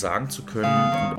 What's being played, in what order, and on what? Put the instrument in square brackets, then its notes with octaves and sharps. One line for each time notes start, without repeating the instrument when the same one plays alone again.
[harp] C#3 [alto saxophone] F5
[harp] B3
D#3 C#5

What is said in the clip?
sagen zu können und